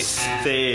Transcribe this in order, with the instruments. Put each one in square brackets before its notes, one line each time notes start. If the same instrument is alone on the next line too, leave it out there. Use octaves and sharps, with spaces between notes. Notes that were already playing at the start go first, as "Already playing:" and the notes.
[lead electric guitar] B2